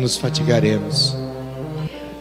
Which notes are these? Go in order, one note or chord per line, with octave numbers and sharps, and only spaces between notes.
D#3
C3
D#3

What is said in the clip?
nos fatigaremos.